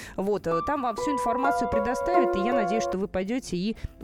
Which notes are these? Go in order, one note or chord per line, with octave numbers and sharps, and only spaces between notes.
D6
B4
F5
C#5
F4
C#5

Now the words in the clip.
Вот, э, там вам всю информацию предоставят, и я надеюсь, что вы пойдете и